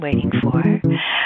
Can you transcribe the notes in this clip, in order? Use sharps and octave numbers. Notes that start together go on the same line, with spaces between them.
F#2 A#2
F#2 A#2
G#2 B2
A#2 C#3
C#3 E3
E3 G#3
C#3 E3